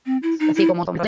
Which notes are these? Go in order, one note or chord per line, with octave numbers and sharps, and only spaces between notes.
C4
E4
D#4
E4